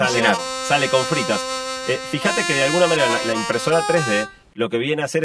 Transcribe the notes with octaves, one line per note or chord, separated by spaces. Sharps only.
A#3
C4
A#3
A#3
C4
F4
E4
C#4
C4
A#3
C4
G#4
G4